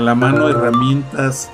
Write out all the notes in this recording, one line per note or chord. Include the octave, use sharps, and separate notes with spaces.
B2 F#6
A#2
F6
B2
A#2 E6
D6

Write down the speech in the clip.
la mano herramientas